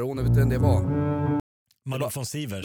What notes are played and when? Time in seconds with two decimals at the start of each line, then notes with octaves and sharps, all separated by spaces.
0.15 A#1
0.57 F#2
0.87 D3